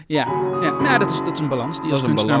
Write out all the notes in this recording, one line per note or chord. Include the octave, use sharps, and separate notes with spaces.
A#5
D#2 C#3 F#3 C#4 G#5 B5
D#6
C#6
F#1 F#2 C#3 B5 D#6